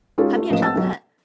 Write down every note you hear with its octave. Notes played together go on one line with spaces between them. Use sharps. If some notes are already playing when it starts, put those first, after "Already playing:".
G#3 C#4 D#4 F4 G4 A4
A3
A1 F3 A#3 D#5 E7
F#5 A5 E6 A6
B1 F#3